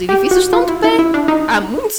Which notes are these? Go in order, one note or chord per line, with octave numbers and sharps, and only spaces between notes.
G4
F#4
F4
E4
E4
E4
D4
D#4